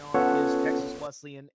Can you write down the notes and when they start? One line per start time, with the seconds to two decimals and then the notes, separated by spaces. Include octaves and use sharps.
0.14 B3 C#4 F4 A4 C#5 F#5